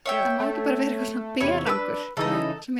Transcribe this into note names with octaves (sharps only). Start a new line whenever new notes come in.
C#5 E5 G5
A3
E2 C3 E4 C#5
D4 B4 E6
C#3 E3 D#4 A4 D#5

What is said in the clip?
Já. það má ekki bara vera eitthvað svona berangur sem